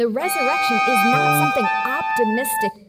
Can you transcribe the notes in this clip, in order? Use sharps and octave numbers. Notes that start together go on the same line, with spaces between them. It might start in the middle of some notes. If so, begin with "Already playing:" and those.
G5 D#6 C#7
D3
A5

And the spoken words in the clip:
the resurrection is not something optimistic